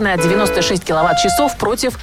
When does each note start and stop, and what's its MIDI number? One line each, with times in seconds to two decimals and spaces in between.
0.18 0.72 61
0.18 0.72 64
0.18 0.72 69
0.18 0.72 71
1.01 1.49 77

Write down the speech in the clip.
на 96 киловатт-часов против